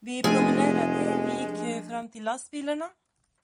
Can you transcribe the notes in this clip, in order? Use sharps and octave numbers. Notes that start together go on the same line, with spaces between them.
F1 F3 G#3 A3 D4 G#4 G#5